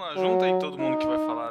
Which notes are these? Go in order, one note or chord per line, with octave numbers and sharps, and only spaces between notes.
F#3
D#4